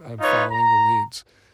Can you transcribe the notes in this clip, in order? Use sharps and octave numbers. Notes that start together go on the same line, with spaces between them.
D#4 F4 B4 C#5
A#5